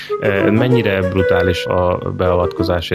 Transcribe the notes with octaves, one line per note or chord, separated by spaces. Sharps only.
G#4
G4
G4
E4
C#4
A#4
C#5
B4
A#4
G4
E4